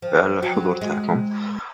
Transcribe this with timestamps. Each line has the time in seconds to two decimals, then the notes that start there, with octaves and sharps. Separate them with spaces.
0.02 F3
0.43 F#3
0.81 G#3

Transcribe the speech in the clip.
على الحضور تاعكم.